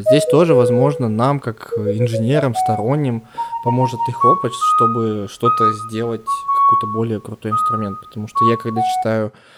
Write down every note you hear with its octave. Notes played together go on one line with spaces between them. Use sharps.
D#5
B4
B4
A#4
B4
B4
C#5
E5
F#5
A#5
A#5
A#5
A#5
A#5
C#6
D#6
D#6
C#6
C#6
D#6
C#6
F#5